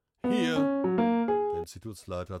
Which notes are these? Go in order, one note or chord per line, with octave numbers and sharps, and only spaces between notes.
B3
C#4
F#3
A#3
G#4